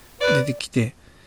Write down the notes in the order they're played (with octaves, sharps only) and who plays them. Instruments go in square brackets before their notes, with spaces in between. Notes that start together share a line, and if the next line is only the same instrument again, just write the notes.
[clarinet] B4 [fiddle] D5